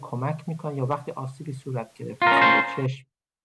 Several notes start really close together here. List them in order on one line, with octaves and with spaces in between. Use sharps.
F4 A#4 C#4 D#5 C5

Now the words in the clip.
کمک می‌کنن یا وقتی آسیبی صورت گرفت مثلا به چشم